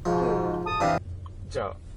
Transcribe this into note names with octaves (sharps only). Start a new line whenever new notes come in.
G#2 B2 F3
A5 D#6
C3 E3 D4 G4 F5